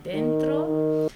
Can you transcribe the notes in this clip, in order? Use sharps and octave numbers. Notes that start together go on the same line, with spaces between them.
D#3
D#3